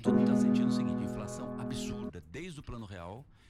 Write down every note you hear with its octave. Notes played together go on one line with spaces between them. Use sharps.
B2 G#3 B3